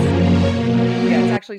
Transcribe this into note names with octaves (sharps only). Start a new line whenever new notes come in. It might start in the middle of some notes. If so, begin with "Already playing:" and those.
Already playing: F#2 C#3 F3 A#3
C#5
B2 F#3 A#3
A#4